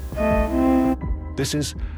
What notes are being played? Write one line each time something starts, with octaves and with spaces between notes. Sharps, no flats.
A3 D#5
C4 E4